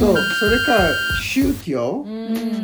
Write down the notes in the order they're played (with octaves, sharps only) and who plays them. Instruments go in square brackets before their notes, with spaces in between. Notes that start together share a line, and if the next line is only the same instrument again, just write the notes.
[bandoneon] F6 G6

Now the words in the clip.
そうそれか宗教うん。